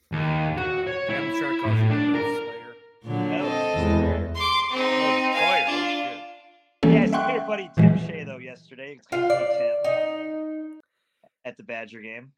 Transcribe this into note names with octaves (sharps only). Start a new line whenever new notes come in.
D#2
F#4
C#5
E4
A2
D4
A#4
A#2 D3 F#3
C4 A4 D#5
E2 E3 G#3
C6 D6
C4 D#4
F5 G#5
D4 F4
E3 G3 A#3 C#4 A4
E5 F#5 G5 C6 C#6 F#6
A#2 E3 F#3 G#3
F4
D5
D#4